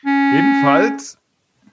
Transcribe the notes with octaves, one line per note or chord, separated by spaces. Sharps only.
C#4